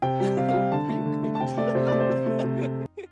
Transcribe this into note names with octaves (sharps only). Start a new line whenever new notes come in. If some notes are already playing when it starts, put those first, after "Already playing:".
C3 G5
G3
C3 F5
F5
G3
D3 A5
A3
D3
A3
A5
C3 G5
A3 D5
C3 C5
A3 D5
C5
C3
A3
C3
A3